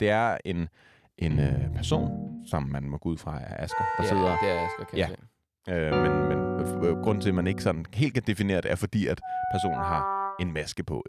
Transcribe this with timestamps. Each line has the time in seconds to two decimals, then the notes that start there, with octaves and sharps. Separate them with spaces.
1.31 E1 A#2 D3
1.93 D#3 G3 A#3
3.70 A#4 B4 A5 A#5
4.25 A4 G5 C6
5.91 G2 F#3 B3 D6 F6
9.24 F#5
9.77 G3